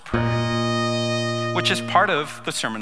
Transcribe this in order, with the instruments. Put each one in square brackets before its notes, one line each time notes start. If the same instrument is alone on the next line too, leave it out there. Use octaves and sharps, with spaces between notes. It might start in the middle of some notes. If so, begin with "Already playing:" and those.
[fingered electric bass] A#2 [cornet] D#5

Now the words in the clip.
Prayer, which is part of the Sermon